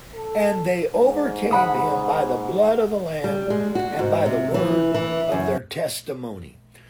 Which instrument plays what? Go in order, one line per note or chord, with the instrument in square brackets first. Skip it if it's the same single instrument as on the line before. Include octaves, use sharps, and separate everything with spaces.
[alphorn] A4
G#2
[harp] F#5 B5 D#6
[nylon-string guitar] G3
G#3
F#4
G#2
C3
E3
E3
F#2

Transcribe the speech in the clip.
and they overcame him by the blood of the Lamb and by the word of their testimony.